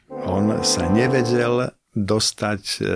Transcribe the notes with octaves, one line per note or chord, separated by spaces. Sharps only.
D2 D3 A3 B3 C4